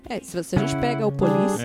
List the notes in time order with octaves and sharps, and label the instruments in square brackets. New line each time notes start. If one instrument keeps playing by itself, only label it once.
[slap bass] C#3 C#4 [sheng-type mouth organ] E4 F#5
[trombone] G3 [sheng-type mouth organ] D4 G#4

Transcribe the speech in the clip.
É, se, se a gente pega o Police, é.